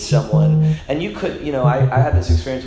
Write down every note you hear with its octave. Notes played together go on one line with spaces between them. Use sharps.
D3
D#3
D3
C3
B2
F2
E2